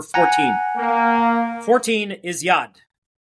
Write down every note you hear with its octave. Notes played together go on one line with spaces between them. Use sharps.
F#5 G#5 A#5
A#3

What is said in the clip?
14. 14 is Yad.